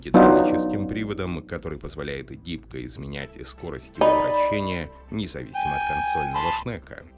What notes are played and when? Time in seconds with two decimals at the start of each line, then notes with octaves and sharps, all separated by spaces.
0.14 F#3 B3 D4 D#4 F4
4.01 D#4 D5 B5
5.56 G5 G#5
6.35 A5 B5 C6